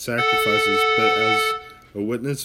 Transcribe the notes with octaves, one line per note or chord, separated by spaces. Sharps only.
A4 F#5